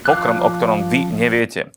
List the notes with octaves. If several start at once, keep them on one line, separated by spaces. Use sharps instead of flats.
F3 F5 D6 F6 F#6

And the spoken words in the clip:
pokrm, o ktorom vy neviete.